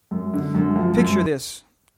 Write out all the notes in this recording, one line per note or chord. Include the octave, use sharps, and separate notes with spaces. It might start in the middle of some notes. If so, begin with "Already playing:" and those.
F#2
D3
F#2
F3
F#2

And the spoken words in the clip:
Picture this.